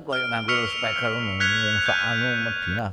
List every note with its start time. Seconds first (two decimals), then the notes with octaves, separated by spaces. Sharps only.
0.13 F6 D7
0.48 C#6 E6 F6 B6 C#7 F7
1.40 F6 F#6 G#6 B6 C#7 F7
1.86 G6 D#7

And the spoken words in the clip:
kaya nganggo speaker wong sak anu Madinah